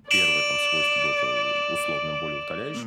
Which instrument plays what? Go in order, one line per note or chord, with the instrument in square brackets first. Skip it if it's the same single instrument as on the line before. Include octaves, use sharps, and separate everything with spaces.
[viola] D5 [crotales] D7 E7 F#7